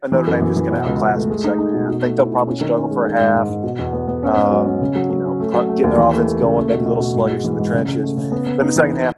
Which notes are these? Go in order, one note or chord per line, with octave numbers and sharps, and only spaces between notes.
E3
F#2
E3
E3
B2
C#2
C#2
A3
G#3
D#4
D#4
B2
B2
A3
E4
B2
C#4
D#3
C#4
G#3
D#3
G#2
G#2
G#2
B2
E2
B3
B3
C#4
G#2
F#3
C#4
C#3
F#3
F#3
C#4
A3
F#3
A3
D#2
E3
A3
D#2
C#3
A3
B2
B2
B2
G#2
G#3
E3
G#2
C#3
C#3
A3
C#3
B3
B3
D#4
E3
B3